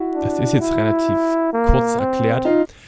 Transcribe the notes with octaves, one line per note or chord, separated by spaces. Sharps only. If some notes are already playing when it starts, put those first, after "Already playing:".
Already playing: E4 F#4
D4
E4
A#3
C4
D#4 F4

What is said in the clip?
Das ist jetzt relativ kurz erklärt.